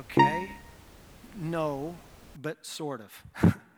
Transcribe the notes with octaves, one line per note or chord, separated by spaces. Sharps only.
C#2 A#5